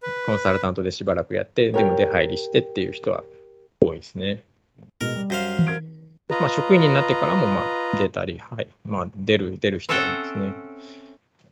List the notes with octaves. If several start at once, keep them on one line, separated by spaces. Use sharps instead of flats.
B4
G4 A#4 C#5
B2 G#3 A#4
G3
F#2 C5 F5
A#4 G#6 D7
F4 B4 D#5 A#5
C4 C#4 A4 E5 F#5 G5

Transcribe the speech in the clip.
コンサルタントでしばらくやって、でも出入りしてっていう人は多いですね。まあ、職員になってからもまあ出たり、はいまあ、出る出る人はいますね。